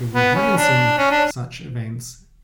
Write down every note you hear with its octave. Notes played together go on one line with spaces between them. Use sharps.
B3
C#4
D4
C#4
D4